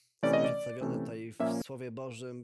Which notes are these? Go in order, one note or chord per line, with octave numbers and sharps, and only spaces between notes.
C3 E3 A3 C#4 D5
D#5
D5
C3 E3 A3 C#4
A#2 F3 A#3 C#4 E5